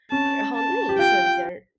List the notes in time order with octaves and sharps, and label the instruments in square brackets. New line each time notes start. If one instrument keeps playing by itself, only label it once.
[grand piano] C#4 [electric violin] A5
[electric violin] A5
[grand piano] G4
[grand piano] F4 [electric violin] G5